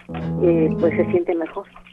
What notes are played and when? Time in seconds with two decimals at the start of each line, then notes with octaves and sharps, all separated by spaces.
0.09 E2
0.23 E2
0.38 E2
0.52 A3
0.67 G#3
0.81 A2
0.96 G#3